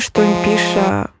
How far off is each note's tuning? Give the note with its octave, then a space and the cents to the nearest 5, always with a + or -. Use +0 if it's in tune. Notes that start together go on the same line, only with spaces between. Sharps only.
F3 +0 G#3 +0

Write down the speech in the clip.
што ім піша